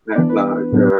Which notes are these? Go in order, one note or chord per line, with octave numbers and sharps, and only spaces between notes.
E3 B3 D4 D5
B4
A2 F#3 B3 D4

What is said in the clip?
né, na,